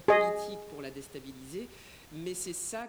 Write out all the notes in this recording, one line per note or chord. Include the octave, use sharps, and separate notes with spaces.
G#4 D#5